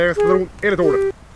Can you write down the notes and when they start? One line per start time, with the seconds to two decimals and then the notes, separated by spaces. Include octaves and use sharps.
0.16 G#4
0.82 G4